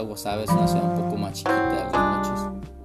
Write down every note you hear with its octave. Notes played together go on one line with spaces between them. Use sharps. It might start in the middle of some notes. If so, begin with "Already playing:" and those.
E3 F3 G3 B5
F#3 C4 E4 F#5
G3 G#3 D4 F4